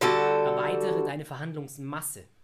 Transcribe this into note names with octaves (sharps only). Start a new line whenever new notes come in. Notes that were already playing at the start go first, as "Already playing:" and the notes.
D3 G3 F#4 A4